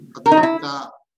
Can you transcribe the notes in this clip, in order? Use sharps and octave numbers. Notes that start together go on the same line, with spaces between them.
A#4
D#4
F#3
E4